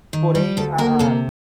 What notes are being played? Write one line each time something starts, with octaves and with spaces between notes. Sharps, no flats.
D#3
G3
D2 A4
A#3 A#4
C3 A4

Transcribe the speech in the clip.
porém a, a,